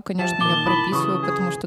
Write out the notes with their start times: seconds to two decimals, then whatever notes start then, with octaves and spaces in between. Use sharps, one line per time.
0.19 F3 G4 E5 A5
0.41 A#2 D#3 D6 G7
0.66 E4 F4 B5 D#6
0.92 C#3 E3 F#3 G4 C#6 D#6
1.23 G#4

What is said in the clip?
конечно, я прописываю, потому что,